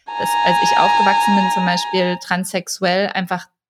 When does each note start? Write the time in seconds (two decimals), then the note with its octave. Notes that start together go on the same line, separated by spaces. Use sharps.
0.13 G#5 A#5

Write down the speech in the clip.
dass als ich aufgewachsen bin, zum Beispiel transsexuell einfach